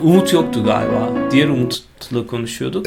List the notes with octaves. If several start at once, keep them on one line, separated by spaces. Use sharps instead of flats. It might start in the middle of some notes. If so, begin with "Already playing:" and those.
Already playing: E3
A2 C#4 C#5
E3 B3 B4
A2 B3 B4
C#5
A1 B3 B4
E3 C#4 C#5
A1